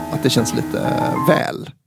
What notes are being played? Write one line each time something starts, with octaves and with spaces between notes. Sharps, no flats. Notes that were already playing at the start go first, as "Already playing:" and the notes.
Already playing: E2 D#3 E5 A5
D#3
E2
D#3
D#3 G#5
A5
C3
C6